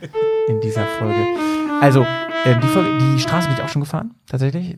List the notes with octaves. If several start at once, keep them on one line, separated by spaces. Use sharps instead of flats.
A4
E4
F4
D#4
D4
E4
E4
D#4
E4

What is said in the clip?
in dieser Folge. Also, ähm, die Folge, die Straße bin ich auch schon gefahren, tatsächlich.